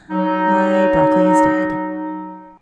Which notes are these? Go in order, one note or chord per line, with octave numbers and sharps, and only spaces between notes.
F#3 D#4